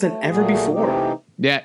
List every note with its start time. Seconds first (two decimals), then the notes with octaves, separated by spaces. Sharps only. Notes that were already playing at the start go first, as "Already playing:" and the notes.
Already playing: A3
0.22 G4
0.28 A#2 F#3 A3 G#4
0.72 C3 E3 A3 C4 D#4 G4